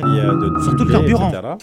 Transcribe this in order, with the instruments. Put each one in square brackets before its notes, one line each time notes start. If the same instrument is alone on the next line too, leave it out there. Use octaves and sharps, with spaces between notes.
[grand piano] C#3 E6
E3
D#6
D#2
D#6
C#3
E1
E1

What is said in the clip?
Puis euh, de, du Surtout le lait, carburant. etc.